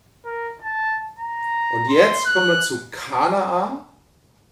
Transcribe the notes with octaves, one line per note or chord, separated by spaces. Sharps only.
A#4
A5
A#5
C6
F#6